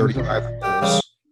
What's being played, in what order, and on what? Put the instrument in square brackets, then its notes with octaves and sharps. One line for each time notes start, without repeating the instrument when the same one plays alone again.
[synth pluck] G#1 A#2 D5
[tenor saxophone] G4 [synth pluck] A#4
[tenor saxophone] C#3 [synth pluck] E3 G3